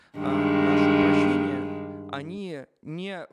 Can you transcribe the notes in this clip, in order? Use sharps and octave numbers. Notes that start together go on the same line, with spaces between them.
G2 D#3 G#3